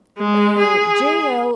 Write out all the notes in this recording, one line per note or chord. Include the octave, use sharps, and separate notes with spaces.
G#3
G#4